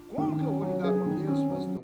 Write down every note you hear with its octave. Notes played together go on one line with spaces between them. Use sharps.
D#3
C#4
F#3
G#4
D#3
C#4
F#3